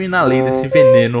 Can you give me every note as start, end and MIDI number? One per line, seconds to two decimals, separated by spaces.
0.23 0.63 48
0.72 0.99 72